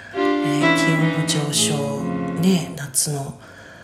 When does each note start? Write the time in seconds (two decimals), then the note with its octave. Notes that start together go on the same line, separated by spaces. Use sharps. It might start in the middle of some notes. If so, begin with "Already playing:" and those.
0.14 D4 F4 G4
0.61 E3 C#4 E4
0.98 E3 D#4
1.54 A2 G#4
1.95 F2 C#3